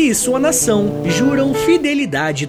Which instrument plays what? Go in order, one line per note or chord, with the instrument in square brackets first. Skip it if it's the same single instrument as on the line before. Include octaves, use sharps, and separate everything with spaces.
[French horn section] E3 C4 B4
A#2 D3
[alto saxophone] B4
A4